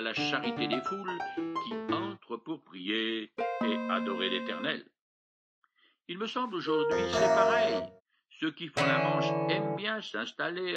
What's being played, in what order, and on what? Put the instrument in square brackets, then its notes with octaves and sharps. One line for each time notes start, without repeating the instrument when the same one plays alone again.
[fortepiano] D3
A#3
D3
E5
E6
A#5
G5
E3
C6
A3
A2
[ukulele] A#4 F5 [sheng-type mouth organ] C5
[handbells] A#3 [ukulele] B5
[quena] A#4
[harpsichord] F2
[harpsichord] F#2 E3 A#3 [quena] E5
[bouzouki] D3 E3 A3 C#4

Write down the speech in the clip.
la charité des foules qui entrent pour prier et adorer l'Éternel. Il me semble aujourd'hui c'est pareil. Ceux qui font la manche aiment bien s'installer